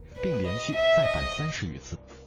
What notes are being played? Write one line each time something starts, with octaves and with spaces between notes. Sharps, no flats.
B4
D#5
E5
D#5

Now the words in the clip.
并连续再版三十余次。